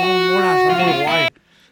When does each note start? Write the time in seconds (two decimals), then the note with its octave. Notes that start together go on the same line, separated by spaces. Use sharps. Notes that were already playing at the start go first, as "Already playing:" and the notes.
Already playing: F#4
0.70 F4
0.79 F#4
0.88 F4
1.08 E4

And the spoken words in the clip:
Mola, está muy guay.